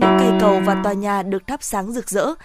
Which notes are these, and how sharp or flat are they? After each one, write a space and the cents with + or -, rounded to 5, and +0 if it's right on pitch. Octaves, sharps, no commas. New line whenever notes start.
F#3 +40 E4 +0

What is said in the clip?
những cây cầu và tòa nhà được thắp sáng rực rỡ